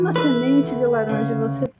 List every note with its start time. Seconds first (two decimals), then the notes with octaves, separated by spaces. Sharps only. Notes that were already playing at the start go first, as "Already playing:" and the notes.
Already playing: E3
0.16 A3 B4
0.63 D2
1.09 C#3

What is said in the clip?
uma semente de laranja e você